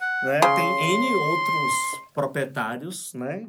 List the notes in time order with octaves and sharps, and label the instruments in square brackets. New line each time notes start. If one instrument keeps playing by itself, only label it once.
[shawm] F#5
[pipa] C#3 [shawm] C6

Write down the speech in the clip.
né, tem N outros proprietários, né?